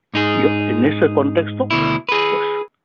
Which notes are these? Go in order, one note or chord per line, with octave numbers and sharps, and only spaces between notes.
G#2 D#4 G#4
D2 B2 E4
G#4 B4